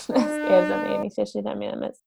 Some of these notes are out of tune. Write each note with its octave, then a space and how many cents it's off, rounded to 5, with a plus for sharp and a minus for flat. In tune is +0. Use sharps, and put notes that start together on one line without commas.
D4 +45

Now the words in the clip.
ezt érzem én is, és remélem ez.